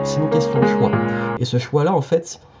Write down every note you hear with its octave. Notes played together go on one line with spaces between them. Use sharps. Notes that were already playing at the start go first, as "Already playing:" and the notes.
Already playing: C#2 C#3 G#3 C#4 D#4 G#4
A#3
A#3
G#3
A#2